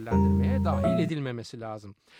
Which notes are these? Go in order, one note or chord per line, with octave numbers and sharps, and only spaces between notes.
F2 C#3 G3 A#4
C#5
A#2 F3 G#3 E5